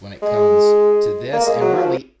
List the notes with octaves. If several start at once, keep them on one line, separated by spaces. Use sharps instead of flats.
G#3
A#3
G#3
F#3
F3